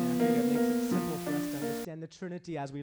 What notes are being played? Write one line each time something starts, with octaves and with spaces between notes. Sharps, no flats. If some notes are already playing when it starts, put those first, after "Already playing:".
Already playing: F3 B3
A#3
A#3
F3
D4
A#3